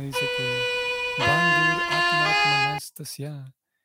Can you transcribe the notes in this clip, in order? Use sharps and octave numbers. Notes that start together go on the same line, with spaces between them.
B4
F4
F4
G#4